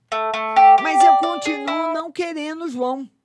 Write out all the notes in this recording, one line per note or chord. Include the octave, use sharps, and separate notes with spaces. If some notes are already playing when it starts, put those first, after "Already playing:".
A3
A3
G4
G4
D5
D5
G#4
E4